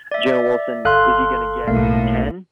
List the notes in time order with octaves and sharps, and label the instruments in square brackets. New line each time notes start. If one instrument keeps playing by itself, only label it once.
[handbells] D5 E5
[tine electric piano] G1 F5 F#6 [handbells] A4 C6
[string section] B1 A2 [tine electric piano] A3 A#3 [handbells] F5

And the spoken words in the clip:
Jalen Wilson is he going to get 10?